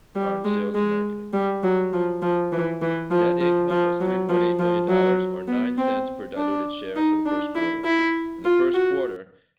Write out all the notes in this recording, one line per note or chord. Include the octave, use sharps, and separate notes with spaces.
G3
G#3
G#3
G3
F#3
F3
F3
E3
E3
F3
F3
F3
F#3
F3
F3
F#3
B3
C4
D4
D#4
D4
E4
E4
F4
F#4